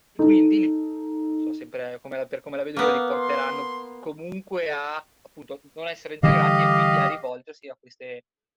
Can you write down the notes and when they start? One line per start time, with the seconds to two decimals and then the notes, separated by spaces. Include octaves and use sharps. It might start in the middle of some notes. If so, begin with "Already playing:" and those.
0.19 D#4 A4
2.77 A#3 B3
3.13 C6
6.23 D3 E3 G3 G4 D#5 F5